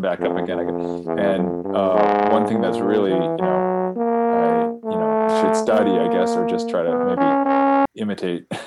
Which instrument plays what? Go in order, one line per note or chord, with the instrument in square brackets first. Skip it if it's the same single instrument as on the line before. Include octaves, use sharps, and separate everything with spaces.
[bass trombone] F2
F2
E2
F2
G2
G#2
A#2
E3
F#3
A#3
A3
A#3
B3
C#4
C#4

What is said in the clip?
back up again. I got, and uh, one thing that's really you know, I you know should study, I guess, or just try to maybe imitate